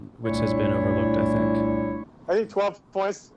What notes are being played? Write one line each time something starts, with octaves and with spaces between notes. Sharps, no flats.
C2 A#2 A3 D4 E4 C#5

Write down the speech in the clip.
which has been overlooked, I think. I think twelve points.